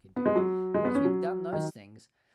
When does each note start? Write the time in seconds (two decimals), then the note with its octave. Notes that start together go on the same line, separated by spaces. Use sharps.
0.16 B3
0.26 G#3
0.35 F#3
0.74 G#3
0.85 B3
0.95 C#4
1.05 F#3
1.53 D#3